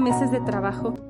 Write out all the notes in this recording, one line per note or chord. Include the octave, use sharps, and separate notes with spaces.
B5
B2 F#5 A#5
B2
B2